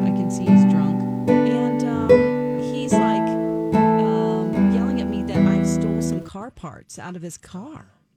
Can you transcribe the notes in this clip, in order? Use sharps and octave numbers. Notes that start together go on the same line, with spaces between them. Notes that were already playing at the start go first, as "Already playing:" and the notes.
Already playing: B2 G3
B2 G3 D4
D3 B3 D4 B4
D3 B3 D4 B4
E3 A3 E4 A4
E3 A3 E4 A4
E2 E3 G3
E2 E3 G3